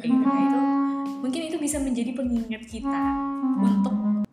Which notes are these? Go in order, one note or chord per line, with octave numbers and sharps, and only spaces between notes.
C4
C#4
C#4
C4
G3
G3
G#3
G#3